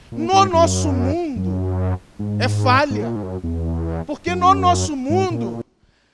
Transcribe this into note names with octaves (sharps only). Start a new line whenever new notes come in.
A#2
G#2
F#2
F#2
G#2
G#2
A#2
G#2
F#2
E2
F#2
G#2
A#2